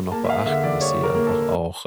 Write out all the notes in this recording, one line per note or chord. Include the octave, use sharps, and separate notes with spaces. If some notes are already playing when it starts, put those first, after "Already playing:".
A#3 A5
E5
F5
D3 E5
D5
G3 C#5
A#4
A#3
A4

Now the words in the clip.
noch beachten, dass sie einfach auch